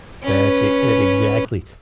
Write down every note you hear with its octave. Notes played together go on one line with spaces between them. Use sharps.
C#4 B4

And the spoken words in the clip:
That's it, it exactly.